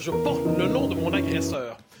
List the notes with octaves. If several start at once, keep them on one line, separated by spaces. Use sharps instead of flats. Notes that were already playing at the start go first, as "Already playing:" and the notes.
E2 A#4
C#3 E3
E2 D#4
C#3 E3
F#2
E3
F#2 C#4
E3